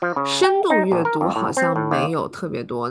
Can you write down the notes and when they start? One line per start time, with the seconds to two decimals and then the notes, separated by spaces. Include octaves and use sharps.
0.02 F3
0.16 C#3
0.44 G5
0.70 D#4
0.92 A#1
1.05 A#4
1.21 F2
1.36 A2
1.57 C4
1.76 A2
1.91 D#2